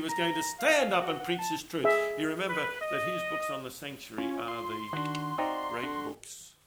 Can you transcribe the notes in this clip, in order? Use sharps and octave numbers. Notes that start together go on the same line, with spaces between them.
A#5
F5
F#4
F#5
A5
G#4 E5
B4
D#5
C#4 F4
C6
D#3 D4 F#4
C4 D#4 F#4 D5 F5 A#5
D4 F#4 A4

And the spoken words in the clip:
was going to stand up and preach his truth. You remember that his books on the sanctuary are the great books